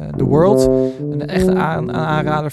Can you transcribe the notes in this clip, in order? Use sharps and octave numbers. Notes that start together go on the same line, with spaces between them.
F#1
C3
D3
F#3
B2
B1